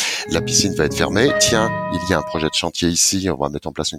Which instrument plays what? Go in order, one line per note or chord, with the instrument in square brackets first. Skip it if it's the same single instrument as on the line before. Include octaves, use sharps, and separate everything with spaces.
[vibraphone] G#3 G#4
[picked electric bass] B2
D#1 G3 C#4
[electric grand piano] D#5 A#6
[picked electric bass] A2 D#3 F#3 [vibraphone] B5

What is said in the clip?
la piscine va être fermée. Tiens, il y a un projet de chantier ici, on va mettre en place une